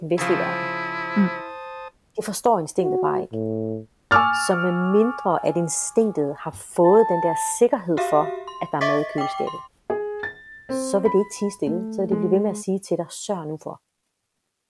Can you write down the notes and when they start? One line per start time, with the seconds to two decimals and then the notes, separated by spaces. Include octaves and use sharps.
0.18 C#3 F3 E4 C5 A5 D#6
2.83 F#4
3.33 A2
4.11 G#5 C#6 D6 E6 F6 A6
6.84 A5
7.97 F#4 G4 E5 F5
8.47 C6
8.81 D#5 E5 C#6 D6 A6 B6
9.18 G5 D6
9.47 C6
9.90 G#4
10.23 A6
10.69 C4
11.05 B5
11.67 A3
12.12 G#3